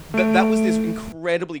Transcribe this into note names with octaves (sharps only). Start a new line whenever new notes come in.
A3 D7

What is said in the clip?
that that was this incredibly